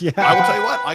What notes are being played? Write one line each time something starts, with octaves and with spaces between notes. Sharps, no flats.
B4 C5 F#5 G5